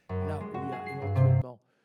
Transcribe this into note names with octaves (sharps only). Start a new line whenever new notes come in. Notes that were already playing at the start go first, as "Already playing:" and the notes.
F#2
G3
G#3
F#4
G#4
C7
G2
C3